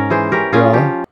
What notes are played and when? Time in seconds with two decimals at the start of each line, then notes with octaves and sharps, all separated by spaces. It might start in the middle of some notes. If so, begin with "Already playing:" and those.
Already playing: G#2 C#4 A#4
0.10 E3 G#4 C5
0.32 C#4 G4 A#4
0.53 C#4 F4 G#4
0.73 F3 G4